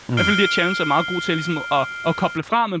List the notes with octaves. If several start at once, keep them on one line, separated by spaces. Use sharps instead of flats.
F6 C7 D7 G7